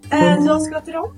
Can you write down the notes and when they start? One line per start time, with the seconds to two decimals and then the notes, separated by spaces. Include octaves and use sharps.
0.13 D4
0.21 F3
0.29 F#3
0.37 D4
0.45 D#4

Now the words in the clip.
Eh, jag ska till dem.